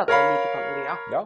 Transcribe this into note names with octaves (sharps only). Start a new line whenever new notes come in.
A#4 C#5 F5 B5